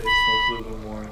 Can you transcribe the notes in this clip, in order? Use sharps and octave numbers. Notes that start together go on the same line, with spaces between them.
B5